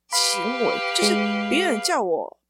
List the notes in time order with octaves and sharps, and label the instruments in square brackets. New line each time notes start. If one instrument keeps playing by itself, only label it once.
[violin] G4 B4 [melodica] F5 [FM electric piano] B5
[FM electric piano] G#3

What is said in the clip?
行为就是别人叫我。